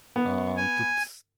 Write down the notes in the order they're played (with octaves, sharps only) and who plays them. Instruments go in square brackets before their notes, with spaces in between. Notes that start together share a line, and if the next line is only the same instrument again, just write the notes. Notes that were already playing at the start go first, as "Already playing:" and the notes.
[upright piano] B3
[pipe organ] G#5